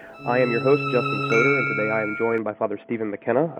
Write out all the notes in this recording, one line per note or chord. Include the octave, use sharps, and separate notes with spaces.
C#3 E6
F6 C#7 D7